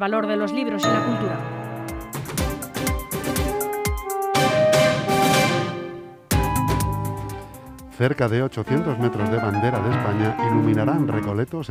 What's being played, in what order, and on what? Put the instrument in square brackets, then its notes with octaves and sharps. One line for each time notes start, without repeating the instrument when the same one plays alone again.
[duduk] D4
[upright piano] B1 [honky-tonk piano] A2 C#3 E3 [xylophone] E5 D#6
[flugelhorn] G#4
G4
D#5
G4
F3
[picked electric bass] G#2 D#3 [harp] G#5 B5
[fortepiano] A3
F#4
A3
F5
G#5
B2
B1
G5
A#3
D3
D3
G#2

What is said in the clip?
valor de los libros y la cultura. Cerca de 800 metros de bandera de España iluminarán Recoletos